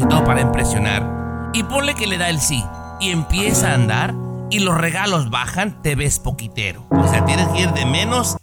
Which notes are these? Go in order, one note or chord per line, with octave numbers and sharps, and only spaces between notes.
E2 B2 A#3 D4
B2 F#3 C#4
F#2 C#3 E3